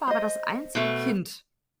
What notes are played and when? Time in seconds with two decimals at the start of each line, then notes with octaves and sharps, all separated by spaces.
0.07 C5 D#5
0.75 B2 A3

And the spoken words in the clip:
war aber das einzige Kind